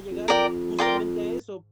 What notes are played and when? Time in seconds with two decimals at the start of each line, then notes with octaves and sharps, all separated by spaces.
0.11 F2
0.28 F2 A#4 D5 G5
0.79 A#4 D5 G5 C6